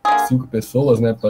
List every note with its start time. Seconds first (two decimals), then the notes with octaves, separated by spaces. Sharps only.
0.05 G#4
0.08 D3
0.12 A#3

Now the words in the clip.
cinco pessoas, né?